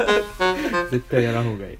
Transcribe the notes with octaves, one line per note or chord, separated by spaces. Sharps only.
G#3
F#3
F3